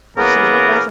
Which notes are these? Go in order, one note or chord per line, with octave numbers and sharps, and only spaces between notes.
C#3 E3 A#3 B3 A#4